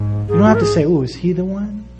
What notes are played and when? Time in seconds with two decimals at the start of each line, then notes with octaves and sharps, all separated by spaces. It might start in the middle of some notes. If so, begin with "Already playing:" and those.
Already playing: G#2
0.29 G#2 G#4
0.45 F#4
0.54 A#4
0.62 G#4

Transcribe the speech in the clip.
You don't have to say, oh, is he the one?